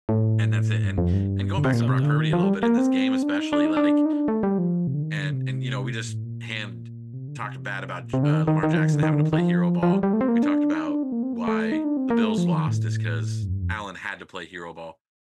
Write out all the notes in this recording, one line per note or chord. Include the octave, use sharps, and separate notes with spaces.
A2
G2
F2
G2
D3
C3
A#2
C3
D3
D#3
F3
G3
A#3
C4
D4
D#4
D4
D#4
D4
D#4
D4
A3
G3
F3
C3
D3
D#3
D3
C3
A#2
A2
A#2
C3
D3
A#2
C3
A#2
C3
D3
D#3
D#3
D#3
F3
D#3
D3
D#3
D3
D#3
D#3
F3
F3
G3
G3
A3
C4
A#3
D4
D#4
D4
C4
A#3
C4
A#3
A3
D#4
D4
C4
A#3
A3
F3
D#3
A2
G2
F2
G2
F2